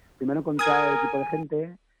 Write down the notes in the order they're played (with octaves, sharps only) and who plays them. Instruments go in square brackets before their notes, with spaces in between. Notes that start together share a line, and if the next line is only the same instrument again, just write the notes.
[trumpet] A#4 [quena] G#5 [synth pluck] D#6 G#6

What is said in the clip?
primero encontrar el equipo de gente,